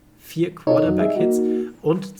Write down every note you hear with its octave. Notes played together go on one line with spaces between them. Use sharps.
D#4 F4 A4 C#5
F2 F#3
G3 G#4 E5
A#3 F#4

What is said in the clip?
vier Quarterback-Hits und